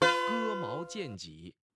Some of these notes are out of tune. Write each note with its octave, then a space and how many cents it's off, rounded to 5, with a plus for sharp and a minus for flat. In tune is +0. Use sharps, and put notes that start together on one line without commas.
F4 -5 B4 +35